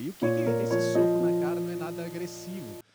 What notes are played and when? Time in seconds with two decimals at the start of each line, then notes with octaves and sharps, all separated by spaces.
0.22 A#2 C#5
0.46 A#2 A#4
0.71 F3 C#5
0.95 F3 D#5
1.20 F3